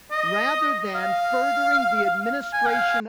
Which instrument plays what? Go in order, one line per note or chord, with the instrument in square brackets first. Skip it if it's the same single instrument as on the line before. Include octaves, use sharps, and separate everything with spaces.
[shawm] D#5
F5
G#5
F5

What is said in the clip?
rather than furthering the administration